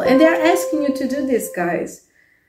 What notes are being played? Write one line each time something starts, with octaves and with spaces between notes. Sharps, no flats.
C5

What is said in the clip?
And they're asking you to do this, guys.